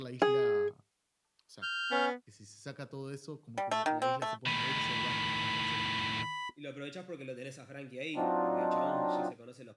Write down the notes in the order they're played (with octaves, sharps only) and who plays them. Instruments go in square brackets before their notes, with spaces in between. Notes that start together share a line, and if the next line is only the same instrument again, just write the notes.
[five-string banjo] G#4
[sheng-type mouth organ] F6 G6
[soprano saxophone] B3 [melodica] C#4
[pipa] G3
A3
D#3
C4
A3
[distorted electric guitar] A2 D#3 [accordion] B5
[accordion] F#3 C4 D4 D#4 F4